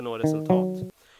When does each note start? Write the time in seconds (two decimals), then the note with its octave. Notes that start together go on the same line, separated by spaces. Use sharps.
0.24 D#3
0.50 F#3